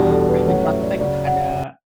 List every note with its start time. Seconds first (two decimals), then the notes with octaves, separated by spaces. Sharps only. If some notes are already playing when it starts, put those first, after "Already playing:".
Already playing: E2 B2 G3 D4 G4
0.10 A4
0.29 B4
0.47 A2 F#3 C#4 F#4 C#5
0.65 E5
0.82 D5
1.00 F#2 C#3 F#3 D5
1.27 F#5